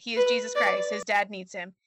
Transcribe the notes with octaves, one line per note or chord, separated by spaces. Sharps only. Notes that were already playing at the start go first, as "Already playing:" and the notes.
B4
D5